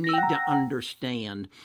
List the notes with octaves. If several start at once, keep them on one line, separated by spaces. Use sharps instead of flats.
F#5 G5 A#5 E6 A#6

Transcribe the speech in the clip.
need to understand